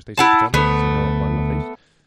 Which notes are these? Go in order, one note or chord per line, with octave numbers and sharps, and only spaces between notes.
E4 F#5 A5
D2 A3 B3